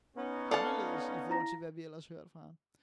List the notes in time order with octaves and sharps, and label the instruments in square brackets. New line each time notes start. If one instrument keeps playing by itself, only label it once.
[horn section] B3 C#4 D#4
[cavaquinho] A4 F5 D#6 [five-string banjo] D5 A5
[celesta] E4 A#5 A#6